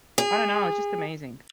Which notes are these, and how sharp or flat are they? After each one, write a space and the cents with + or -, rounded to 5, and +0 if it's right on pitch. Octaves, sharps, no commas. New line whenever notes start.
G#4 -30